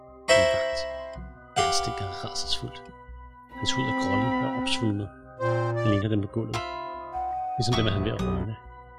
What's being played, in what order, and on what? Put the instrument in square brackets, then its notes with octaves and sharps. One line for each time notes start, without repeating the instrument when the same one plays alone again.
[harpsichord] E4 C5 E5 A#5 B5 C#6
G4 F5 F#5
[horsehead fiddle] C4 B5
[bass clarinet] A#2 [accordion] C4 C5
[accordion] D5
[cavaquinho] F4 E5 B5
[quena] F#5
[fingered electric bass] E1 A#1 [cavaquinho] E5 C#6 D#6
[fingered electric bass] B1 F#3 [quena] G4 [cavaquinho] D#6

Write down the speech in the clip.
En vagt. Men han stikker rædselsfuldt. Hans hud er grålig og opsvulmet. Han ligner dem på gulvet. Ligesom dem er han ved at rådne.